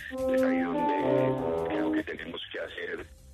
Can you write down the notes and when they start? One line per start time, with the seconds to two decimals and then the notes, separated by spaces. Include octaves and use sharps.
0.12 C4
0.73 D4
1.01 C3
1.37 E2
1.70 D#4